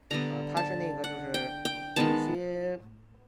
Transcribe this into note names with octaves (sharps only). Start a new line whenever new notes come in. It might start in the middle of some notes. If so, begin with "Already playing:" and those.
D3 G3 B3 A#5
A5
F#5
G5
G5
D#3 G#3 B3 A5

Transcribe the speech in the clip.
呃，它是那个就是有一些